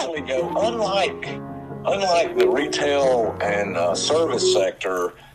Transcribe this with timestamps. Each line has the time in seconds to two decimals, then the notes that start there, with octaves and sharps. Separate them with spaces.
0.16 F2
0.37 F3 A#3 F4
0.50 D#4
0.60 F2 F4
0.81 F3 A#3
1.03 F2 G#4
1.25 C#3 G#3 C#4 G#4
1.48 F2
1.69 C#3 G#3 C#4 G#4
1.92 D#2 B4
2.03 C#5
2.14 D#3 A#3 D#4 F#4 A#4
2.25 F4
2.35 D#2 F#4
2.58 D#3 A#3 D#4 F#4 G#4
2.80 F#2
3.01 F3 A#3 D#4 G#4
3.23 F#2
3.46 F3 A#3 D#4 G#4
3.67 A#2 A#4
3.90 F#3 A#3 C#4 A#4
4.03 G#4
4.12 A#2 A#4
4.26 G#4
4.34 F#3 A#3 C#4
4.41 F#4